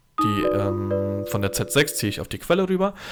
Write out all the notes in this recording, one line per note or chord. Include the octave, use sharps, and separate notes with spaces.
D#4 D#6
F#4 B4 D5
F4
B4 D5